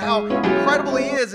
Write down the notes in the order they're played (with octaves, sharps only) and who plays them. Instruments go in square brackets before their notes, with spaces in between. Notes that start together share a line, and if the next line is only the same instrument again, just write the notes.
[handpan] G#3 E5 F5 [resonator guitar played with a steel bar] G#5
[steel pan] B3 E4 F4 [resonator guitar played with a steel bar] C#4
[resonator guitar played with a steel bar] E3 F4 G4 [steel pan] F#3 [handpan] C#4
[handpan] C#5
[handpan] C4 C#4 [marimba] C5 E5